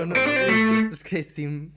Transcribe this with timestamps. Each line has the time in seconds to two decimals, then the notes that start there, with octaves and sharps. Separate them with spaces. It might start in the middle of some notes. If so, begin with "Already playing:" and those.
0.16 C4
0.27 D4
0.36 C4
0.49 A3